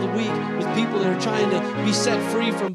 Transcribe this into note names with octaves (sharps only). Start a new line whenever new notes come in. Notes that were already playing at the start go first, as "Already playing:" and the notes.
Already playing: A#2 G#3 B3 F#4
D#3 G#3 B3 G#4
D#3 A#3 C#4 F#4
C#3 F#3 B3
B2 G#3 B3 G#4
A#2 G#3 C#4
F3 G#3 C#4 A#4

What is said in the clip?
the week with people that are trying to be set free from